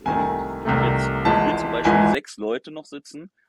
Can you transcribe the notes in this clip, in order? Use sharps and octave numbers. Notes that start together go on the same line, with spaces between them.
C2 C3 D#3 A3 G#5
C2 C3 D#3 A3
G#1 G#2 E3 G#3 A5
G#1 G#2 E3 G#3 G#5